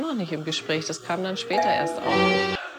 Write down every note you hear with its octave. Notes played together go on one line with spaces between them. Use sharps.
B4 E5 G#5
F#2 E4 G4